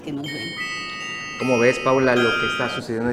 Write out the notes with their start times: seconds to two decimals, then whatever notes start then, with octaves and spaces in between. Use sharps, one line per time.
0.24 A#6 C#7 G7
0.57 D#6 B6 C#7 E7
1.01 F7
1.39 E6 C7 D#7
2.16 D#6 F6 G6 G#6 D7 G7